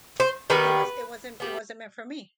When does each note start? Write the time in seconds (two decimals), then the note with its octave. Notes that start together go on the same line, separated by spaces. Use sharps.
0.20 C5
0.50 D#3 G3 B3 B4
1.40 G3 B3